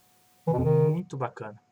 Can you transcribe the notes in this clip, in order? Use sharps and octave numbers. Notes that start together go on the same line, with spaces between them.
E3
B2
F2
D#3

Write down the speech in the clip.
muito bacana.